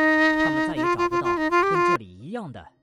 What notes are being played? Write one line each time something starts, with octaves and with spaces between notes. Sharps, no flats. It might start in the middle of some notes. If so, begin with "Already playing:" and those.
Already playing: D#4
D#4
F4
F4
F4
F4
D#4
F4
G4
F4